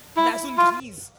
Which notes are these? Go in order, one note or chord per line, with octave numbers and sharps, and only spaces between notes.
E4
F4